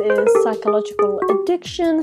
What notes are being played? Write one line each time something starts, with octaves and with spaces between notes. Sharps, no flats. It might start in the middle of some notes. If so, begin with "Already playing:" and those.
Already playing: G#4
C5
B4
A#4
G4 A4
G#4
G#4
F#4
G4